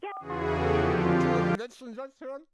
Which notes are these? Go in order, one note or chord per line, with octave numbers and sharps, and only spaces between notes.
E2 C#3 E3 F#4 G#4
G4 A4
F2 D3 F3 F4 G4